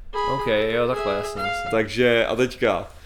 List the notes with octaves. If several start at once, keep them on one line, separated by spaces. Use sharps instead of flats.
G#4 B5
A4
G#4 E5
F5